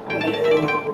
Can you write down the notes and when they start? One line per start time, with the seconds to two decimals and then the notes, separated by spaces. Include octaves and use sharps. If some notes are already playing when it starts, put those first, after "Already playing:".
Already playing: A3
0.10 A2 G5
0.21 A5
0.27 A3
0.33 A5
0.44 A3 E5
0.51 D5
0.57 E5
0.62 D3
0.68 G5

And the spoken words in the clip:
eh,